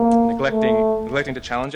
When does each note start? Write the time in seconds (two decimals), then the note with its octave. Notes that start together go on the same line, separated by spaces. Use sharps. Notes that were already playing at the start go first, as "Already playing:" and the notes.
Already playing: A#3
0.50 A3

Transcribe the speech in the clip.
neglecting, neglecting to challenge